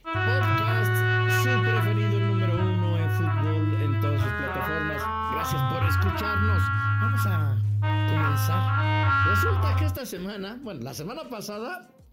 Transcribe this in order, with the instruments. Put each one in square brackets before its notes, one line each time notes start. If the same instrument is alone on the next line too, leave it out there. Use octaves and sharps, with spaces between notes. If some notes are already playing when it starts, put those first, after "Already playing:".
[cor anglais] E4
[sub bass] G#2 [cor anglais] F#4
[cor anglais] E4
[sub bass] C3
[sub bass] A2 [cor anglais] E4
[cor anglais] F#4
E4
[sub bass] G#2 [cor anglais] D#4
[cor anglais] D#4
F#4
F#4
E4
D#4
E4
[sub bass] E2 [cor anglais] G#3
[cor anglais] F#3
G#3
G#3
A3
C4
[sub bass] C#3
C3
A2
G#2
[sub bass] F#2 [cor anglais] C#4
[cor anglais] F#4
[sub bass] E2 [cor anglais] E4
[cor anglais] D#4
C#4
[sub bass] F#2
G#2
A2
G#2
[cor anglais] D#4
C#4
C4
C4
C#4
D#4
[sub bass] F#2 [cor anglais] C#4
[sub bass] G#2
F#2
[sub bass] F#2 [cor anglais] C4
[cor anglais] A3
C4